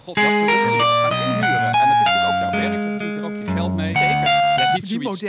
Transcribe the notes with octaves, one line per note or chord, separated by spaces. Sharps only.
G#3 G#4
A#4
A#2
D5
B1 D#5
F#5
A#2
G#5
F#2 F5
G#3
G#3
F#2
D2 F#5
F5
D2
F#5